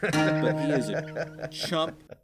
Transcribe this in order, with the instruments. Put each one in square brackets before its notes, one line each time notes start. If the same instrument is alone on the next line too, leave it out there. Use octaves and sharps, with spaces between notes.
[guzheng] D#3 A#4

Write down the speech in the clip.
but he is a chump